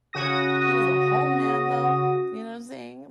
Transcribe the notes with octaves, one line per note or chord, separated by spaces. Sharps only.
C#3 F#4 D#6 A#6